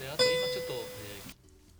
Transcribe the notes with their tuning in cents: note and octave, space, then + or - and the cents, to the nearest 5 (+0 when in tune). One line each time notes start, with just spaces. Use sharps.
B4 +25